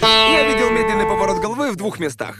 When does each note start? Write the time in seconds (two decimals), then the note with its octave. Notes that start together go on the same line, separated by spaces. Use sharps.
0.02 A3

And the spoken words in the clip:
Я видел медленный поворот головы в двух местах.